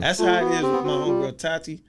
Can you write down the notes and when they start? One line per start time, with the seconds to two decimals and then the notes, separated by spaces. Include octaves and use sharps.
0.18 A3 F4
0.39 B3 F#4
0.62 C4 G4
0.73 B3
0.84 C4 F#4
1.05 G3 F4